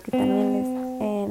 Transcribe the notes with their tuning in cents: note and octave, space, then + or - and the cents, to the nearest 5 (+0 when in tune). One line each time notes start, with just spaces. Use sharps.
C4 -45